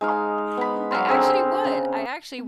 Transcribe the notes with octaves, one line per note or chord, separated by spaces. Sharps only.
G#3 D#4 F5
B3 B5
F#3 F5 C6
D3 C4 G#4
C#3